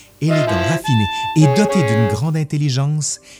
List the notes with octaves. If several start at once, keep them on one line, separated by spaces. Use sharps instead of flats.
F4 D#5 E5
F3 E4
A5
G#4 C#5
C#4 G#4 C#5